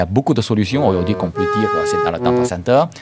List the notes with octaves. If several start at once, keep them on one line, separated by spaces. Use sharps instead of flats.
F#2
G#4
B2